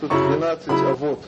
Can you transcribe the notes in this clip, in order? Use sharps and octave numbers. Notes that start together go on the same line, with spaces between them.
F#2 C#3 F#3 E4 C#6
C#3 F#3 E4 B5